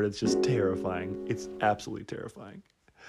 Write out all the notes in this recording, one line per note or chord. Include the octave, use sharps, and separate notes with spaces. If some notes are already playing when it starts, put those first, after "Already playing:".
G#3 A#3 C#4 F#4